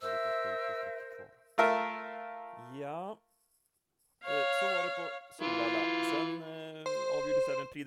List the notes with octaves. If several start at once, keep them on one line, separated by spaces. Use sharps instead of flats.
A#4 C5 E5 E6
A3 F4 A#4 E5
C#5 F5
E3 F4
C5